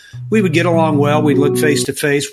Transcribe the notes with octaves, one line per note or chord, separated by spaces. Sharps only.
B2
B2
B2
F#3
B2
B3
F#4
B3